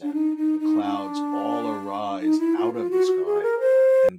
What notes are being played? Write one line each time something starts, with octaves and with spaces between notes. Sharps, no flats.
D4
D#4
D#4
D#4
D4
D#4
E4
F4
F4
F#4
F#4
G#4
A#4
C5